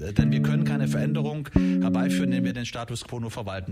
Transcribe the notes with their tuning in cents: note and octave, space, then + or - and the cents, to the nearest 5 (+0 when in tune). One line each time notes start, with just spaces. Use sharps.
D3 -15 A3 +0
F#3 +0 C#4 -30